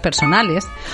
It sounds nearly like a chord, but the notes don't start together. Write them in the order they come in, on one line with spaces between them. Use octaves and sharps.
A5 C#7 D#6